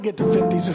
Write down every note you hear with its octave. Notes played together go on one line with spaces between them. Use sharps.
G2 F3 A3 A4
F4